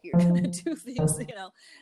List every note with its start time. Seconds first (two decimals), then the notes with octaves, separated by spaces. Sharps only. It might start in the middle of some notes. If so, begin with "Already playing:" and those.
0.13 F3
0.99 D#3